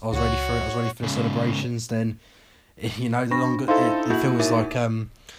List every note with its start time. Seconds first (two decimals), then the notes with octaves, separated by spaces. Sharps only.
0.13 C#2 F#4 C#5
1.03 G#2 C#3
3.31 D4 B5 C#6 A#6
3.68 D#4 E4 A4 C5 F5 C6
4.10 A#3 E4 F#4 G6 F#7
4.39 D#4 A#4 E5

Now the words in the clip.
I was ready for it. I was ready for the celebrations. Then, you know, the longer it, it feels like um,